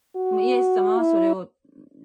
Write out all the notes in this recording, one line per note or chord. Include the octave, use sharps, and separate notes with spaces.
F#4
E4